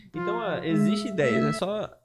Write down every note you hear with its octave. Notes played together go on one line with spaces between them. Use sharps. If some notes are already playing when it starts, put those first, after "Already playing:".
F3 F4
G#3 E5
A3 E5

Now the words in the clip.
Então, ó, existe ideias. É só